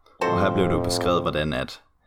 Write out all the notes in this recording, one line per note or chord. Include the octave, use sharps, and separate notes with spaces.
F2 A2 F3 F#4 A4 C5